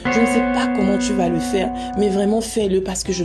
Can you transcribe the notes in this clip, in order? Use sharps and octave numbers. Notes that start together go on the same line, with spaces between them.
B3 C5 C#5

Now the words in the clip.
Je ne sais pas comment tu vas le faire, mais vraiment fais-le parce que je